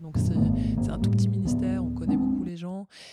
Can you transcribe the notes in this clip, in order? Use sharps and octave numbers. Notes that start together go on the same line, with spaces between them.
F#2 A#2 D3
G#1 D#3 A3 B3
G1 A#3
A2 G3
D1 F3 B3
G#3 C4 D4